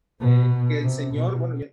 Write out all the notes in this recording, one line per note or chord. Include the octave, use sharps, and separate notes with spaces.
B2
C3
B2